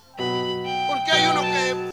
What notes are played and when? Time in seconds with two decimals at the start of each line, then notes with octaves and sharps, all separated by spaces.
0.18 B2 F#3 B3 F#4 B5
0.65 G5
1.12 B2 F#3 B3 F#4 G5
1.42 A5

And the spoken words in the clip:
Porque hay unos que